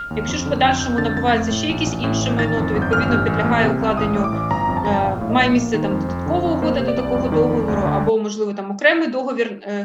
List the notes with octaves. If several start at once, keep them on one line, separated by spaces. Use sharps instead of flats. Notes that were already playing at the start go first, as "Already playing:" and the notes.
Already playing: F6
D#2
F2
D3
F2
F2 G6
D3 A6
F2 A6
A3
A2
A#1
A1
A2
A1
D#3 A6
F2
G1
G6
A1 F6
G2
A1
A#3
C3
C2
A1 D#6
A2
D6
A1
G1 A#5
F2
A5
G1 A#5
A5
A#1 F5
A2
D#5
A#1
A#3
D#3
C5
F2
F2
D3
F2
A#3 C5
C3
D5
C2
F2
D#3
F2
D2
D3